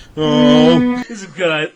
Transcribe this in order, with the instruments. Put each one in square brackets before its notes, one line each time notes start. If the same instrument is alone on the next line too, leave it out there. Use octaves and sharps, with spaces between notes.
[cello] B3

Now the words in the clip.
"Oh, This is good.